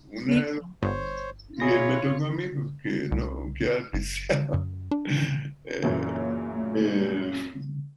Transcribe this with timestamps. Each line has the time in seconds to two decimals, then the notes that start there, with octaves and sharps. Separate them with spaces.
0.83 G1 C5 C#5
1.60 B2 E4 F4 G#4 C#5 A#6
3.12 C2
3.93 F#1
4.54 F#2
4.91 D4
5.83 F#2 A#2 C#3 E3 F#3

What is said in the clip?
Una y me tocó a mí porque pues, no queda lisiado. Eh, eh,